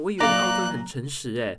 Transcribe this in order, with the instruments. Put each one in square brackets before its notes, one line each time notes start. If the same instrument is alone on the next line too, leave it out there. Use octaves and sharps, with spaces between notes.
[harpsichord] A#2 F#3 [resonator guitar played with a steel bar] D5 F5 [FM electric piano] A#5 [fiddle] F#6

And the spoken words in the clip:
我以为你们澳洲人很诚实诶。